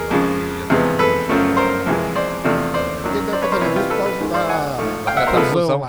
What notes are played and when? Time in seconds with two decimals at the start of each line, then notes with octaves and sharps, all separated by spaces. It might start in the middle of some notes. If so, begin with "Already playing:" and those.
Already playing: G#4 A#4
0.11 F2 C#3 F3 G#3
0.70 E2 C3 F3 G#3 B3
0.99 A4 B4
1.29 F#2 C#3 F3 A3
1.57 A#4 C5
1.86 F2 C3 E3 G#3
2.16 C5 D5
2.44 E2 C3 F3 A3 D4
2.74 C5 D5
3.04 F#2 D#3 F#3
3.33 C5 D5
3.42 B4 C#5
3.52 A#4 C5
3.61 C3 E3 G3 B3 E4 B4 C#5
3.76 F4 G4
3.90 A4 B4
4.06 A4 B4
4.20 G#2 D#3 G#3
4.34 C5 D5
4.49 F#5 G#5
4.78 G#2 F3 A3
5.07 F5 G5
5.17 E5 F#5
5.27 A#4 C5
5.36 C3 F3 G#3 A4 B4